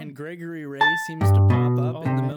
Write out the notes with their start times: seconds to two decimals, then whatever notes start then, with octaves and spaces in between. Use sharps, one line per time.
0.81 A5
1.21 G2
1.50 B2
2.06 C3